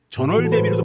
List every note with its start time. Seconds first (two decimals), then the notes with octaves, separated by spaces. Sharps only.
0.18 A2 G4
0.32 F#4
0.38 E3
0.45 A4
0.52 B4
0.57 A2 C5